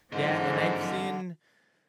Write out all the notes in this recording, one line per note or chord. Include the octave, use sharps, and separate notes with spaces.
G#2 D3 E3 F#3 C4 D#5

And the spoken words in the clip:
Yeah, and I've seen